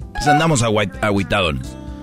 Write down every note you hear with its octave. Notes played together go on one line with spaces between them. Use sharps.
G#5
F#5
C6